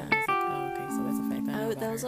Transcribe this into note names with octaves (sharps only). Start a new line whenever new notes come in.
A4
F4 G4 F#5
A3 C#4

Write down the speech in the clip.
And I was like, oh, okay, so that's a fact. I I about that was her.